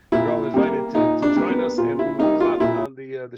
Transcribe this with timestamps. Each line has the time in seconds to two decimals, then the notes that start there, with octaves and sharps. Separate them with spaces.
0.12 A#2 E4
0.54 G3 A#3
0.95 A#2 D#4
1.22 D4
1.36 G3 A#3
1.50 B3
1.78 A#2 F4
1.99 E4
2.19 G3 A#3 D#4
2.40 F4
2.60 A#2 E4